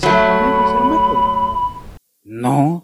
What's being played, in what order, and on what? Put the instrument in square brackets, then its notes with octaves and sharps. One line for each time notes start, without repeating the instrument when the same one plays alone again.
[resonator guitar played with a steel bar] F#3 A3 [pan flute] B5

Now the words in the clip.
sienta menos, hermano. Dígale. No